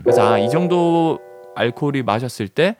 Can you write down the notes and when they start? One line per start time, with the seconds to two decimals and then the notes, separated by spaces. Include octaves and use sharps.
0.05 F#4 A#4 B4 D5 F5 G5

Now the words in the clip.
그래서 아이 정도 알코올이 마셨을 때이